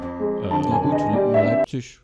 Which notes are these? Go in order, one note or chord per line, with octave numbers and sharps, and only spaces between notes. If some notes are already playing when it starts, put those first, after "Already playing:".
Already playing: F2
G#3
D3 A5
G#5
D3
D#5
G3 D5
E5
C4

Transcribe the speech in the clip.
äh, Na gut, Leipzig.